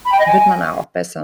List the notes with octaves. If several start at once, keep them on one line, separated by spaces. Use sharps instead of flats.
B5
G5
D#5
G#5